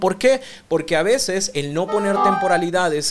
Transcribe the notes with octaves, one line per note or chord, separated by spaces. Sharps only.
A4 D#5
B3 G4 G#4
G5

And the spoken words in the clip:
¿Por qué? Porque a veces el no poner temporalidades